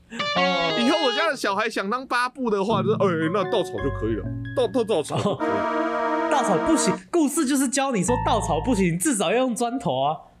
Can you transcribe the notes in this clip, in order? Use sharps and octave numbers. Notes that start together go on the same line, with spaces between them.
D5
C#4
G#4
A#2 D3 F3 A3
C#5 C6
F#4 F#5 A6
G#1 G2 C#5 C6 G#6
A#2 C#4
G#6
A#3 D#4 E4 A#4
A1 A5 A#5